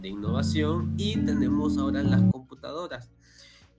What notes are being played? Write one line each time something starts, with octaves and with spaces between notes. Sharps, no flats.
F#2 D3 F3 A3
E2 B2 G#3 B3 D4
A1 A2 F#3